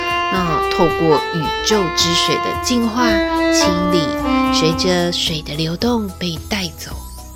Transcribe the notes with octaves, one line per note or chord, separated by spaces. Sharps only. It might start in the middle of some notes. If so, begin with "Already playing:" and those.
Already playing: F4
G4
A4
A4
F4
E4
E4
D4
C4